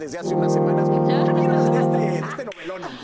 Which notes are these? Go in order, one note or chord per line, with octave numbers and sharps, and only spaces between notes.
D#3 F3 G3 A#3 G4